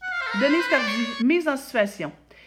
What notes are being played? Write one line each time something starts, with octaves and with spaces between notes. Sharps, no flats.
F#5
F5
C5
A4
A#4
B4
C5
B4
C5
D5
C#5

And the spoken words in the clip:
Denise Tardy, mise en situation.